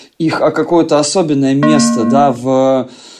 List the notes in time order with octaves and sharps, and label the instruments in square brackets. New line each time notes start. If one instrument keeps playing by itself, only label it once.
[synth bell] A#3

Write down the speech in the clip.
их а какое-то особенное место да, в,